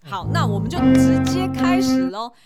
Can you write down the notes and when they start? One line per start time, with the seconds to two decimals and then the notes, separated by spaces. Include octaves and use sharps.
0.22 A1
0.71 F#1 C4
1.57 C4